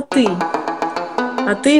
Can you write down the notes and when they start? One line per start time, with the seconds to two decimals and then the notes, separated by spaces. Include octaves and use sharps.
0.12 F#3
0.26 F3
0.41 E3
0.54 D#3
0.68 E3
0.82 E3
0.96 F3
1.18 B3
1.38 C4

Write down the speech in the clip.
ты, а ты—